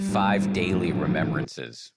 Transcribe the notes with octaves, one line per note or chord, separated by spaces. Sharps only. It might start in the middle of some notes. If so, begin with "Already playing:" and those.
Already playing: G3
A2
A2
A2
A2
A2 F3
A2 F#3
A2 D#3
A2 E3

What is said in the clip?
five daily remembrances.